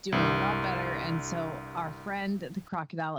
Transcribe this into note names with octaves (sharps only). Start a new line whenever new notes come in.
C2 G2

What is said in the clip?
doing a lot better. And so our friend the crocodile